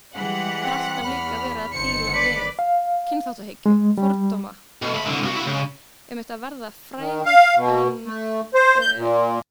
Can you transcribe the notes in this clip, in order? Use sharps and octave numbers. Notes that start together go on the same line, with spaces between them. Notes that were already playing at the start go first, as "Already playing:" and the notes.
E3 G3 G#3 G4 F#5
C4 F#6
E2 B5 F6
G1 D#3 A4 C5 C#7
B4 D5
F5
G#3
G3
B2
C#2 B5
C2 D3
C2 F#4
E4 F#4
C#3
D#3
F5
B2
A3
C5
G6
A#2